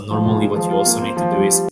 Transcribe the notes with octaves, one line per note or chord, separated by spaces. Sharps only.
F3
A#2
G#3
F3
F4
A#3
C4
F3
G3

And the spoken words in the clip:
normally, what you also need to do is